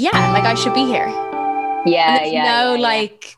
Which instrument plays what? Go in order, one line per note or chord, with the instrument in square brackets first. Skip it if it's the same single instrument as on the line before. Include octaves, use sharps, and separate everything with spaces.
[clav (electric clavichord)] B1 F#3 [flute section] E4 G5 [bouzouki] G4 A4
[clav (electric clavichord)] D4